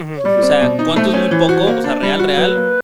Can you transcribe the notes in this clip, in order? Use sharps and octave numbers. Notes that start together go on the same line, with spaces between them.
C#5
G3 D5
C4
B2
D#4
A3 C5
C#4
E3
F#4
A#3
D4
G3
F#4
F#3 B4
A#3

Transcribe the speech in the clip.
O sea, ¿cuánto es muy poco? O sea, real, real,